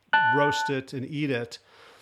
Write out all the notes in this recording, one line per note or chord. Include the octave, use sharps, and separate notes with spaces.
A5 F#6